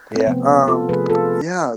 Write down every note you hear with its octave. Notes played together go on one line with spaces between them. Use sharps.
C4
C3 F3 A3 B3
F4 A4
C3 F3 A3 G#4 B4
F4 A4